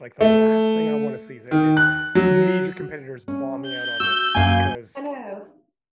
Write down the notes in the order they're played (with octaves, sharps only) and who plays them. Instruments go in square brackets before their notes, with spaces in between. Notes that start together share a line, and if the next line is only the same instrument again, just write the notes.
[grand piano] A3
D#3
F#6
F#3
[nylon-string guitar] C#4
[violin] G6
[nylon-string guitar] F#4 [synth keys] E6
[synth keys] F#2 G#5 [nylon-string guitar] A#3 F5